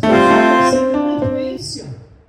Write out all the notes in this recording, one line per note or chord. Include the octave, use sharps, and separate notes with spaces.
A3
G3 C4 F4 C5
G3
A3
C4
D4
C4